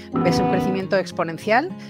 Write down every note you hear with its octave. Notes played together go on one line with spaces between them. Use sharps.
A1 D#3 B3 G4 E6